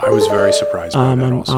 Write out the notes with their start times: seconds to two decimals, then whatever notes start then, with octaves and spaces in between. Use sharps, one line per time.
0.03 C5
0.12 G#4
0.21 A4
0.30 D#5
0.39 D5